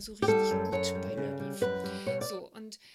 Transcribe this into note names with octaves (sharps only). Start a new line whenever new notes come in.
G4
G3 A4
F#2
F#2 C#5
G3
C#3
G3
F#2 B4
G3
B2 C#5
D5